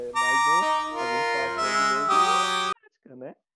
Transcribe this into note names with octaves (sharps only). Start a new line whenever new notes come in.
A#5 D6
D#4
F4 A#4
G#3 E5
F#3 G4 D#6